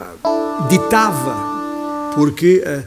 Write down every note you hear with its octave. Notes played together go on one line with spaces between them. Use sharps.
D4 E4 A4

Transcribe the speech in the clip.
ditava, porque,